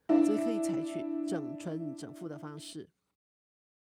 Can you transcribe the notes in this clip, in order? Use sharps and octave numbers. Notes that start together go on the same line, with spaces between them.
D4 E4